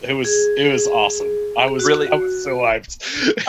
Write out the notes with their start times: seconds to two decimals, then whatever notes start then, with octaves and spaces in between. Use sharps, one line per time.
0.25 G#4
1.79 F#4